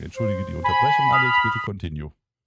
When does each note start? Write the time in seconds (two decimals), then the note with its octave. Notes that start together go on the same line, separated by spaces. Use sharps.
0.16 C5
0.64 G#5 B5
1.13 D#6 F6 B6